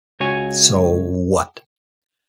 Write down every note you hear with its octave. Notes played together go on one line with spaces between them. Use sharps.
C#2 F#4 C#5 G#5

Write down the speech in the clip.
So what?